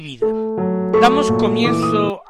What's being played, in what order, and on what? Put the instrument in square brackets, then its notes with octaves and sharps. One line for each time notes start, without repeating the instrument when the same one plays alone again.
[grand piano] A3
F#3
A3 C#6
A#2
E3 D6
D#6